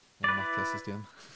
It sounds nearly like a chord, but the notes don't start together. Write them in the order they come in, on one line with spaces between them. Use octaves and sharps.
D5 B4 E4